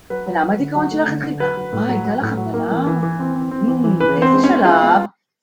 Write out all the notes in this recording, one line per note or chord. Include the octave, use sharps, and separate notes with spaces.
F#3 B4
F#3
F#3
D3
F#3
A3
D3
D3
F#3 B4
F#3
A2
F#3
F#3
A2
F#3
A#3
E3
E3
E3
C4
C4
C4
E3
E3
E3 B4
B3
C4 C5
G#3
C#4 C#5
B3
G#3 F4 F5
B3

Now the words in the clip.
ולמה הדיכאון שלך התחיל? אה, הייתה לך הפלה? "אמ, באיזה שלב?